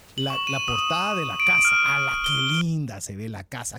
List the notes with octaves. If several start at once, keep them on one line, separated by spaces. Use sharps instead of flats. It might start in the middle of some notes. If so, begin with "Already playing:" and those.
F#7
C#6
D#7
D#6
D7
F6
G7